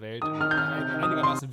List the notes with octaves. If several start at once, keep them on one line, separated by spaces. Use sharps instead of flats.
D#3 D#6
D#3 F6
G6
D#3 F6
C3
D#3
D#6
C3
C6